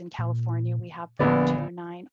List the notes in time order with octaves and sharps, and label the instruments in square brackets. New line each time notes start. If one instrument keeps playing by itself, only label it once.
[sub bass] A#2
[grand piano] A#1 B3 D5 [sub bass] D3